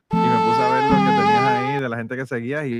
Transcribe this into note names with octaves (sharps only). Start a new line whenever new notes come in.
F3 A3 C4 A4
D#3 G3 C4 G#4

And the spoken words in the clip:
y me puse a ver lo que tenías ahí de la gente que seguías y